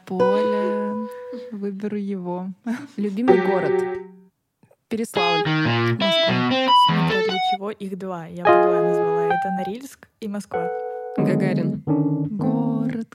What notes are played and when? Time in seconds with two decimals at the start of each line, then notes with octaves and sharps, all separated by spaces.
0.20 B4
3.28 F#3 G4
5.17 G#4
5.46 D#3
5.66 A#2
6.02 E4
6.29 B2
6.51 C4
6.69 B5
6.89 E2
7.10 A4
7.29 F#5
8.45 F4 G#4 D#5 G#5
9.31 G5
10.54 A4 B4 F#5
11.18 D3 D#3 F#3 G#3 B3
11.87 D3 D#3 C#4 D4
12.39 D#3 B3 C4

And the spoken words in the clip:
поле, выберу его. Любимый город. Переславль. Москва. Смотря для чего, их два. Я бы два назвала. Это Норильск и Москва. Гагарин. Город,